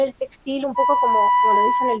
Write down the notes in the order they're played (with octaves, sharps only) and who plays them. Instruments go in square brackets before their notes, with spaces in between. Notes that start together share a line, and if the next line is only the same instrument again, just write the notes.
[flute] B5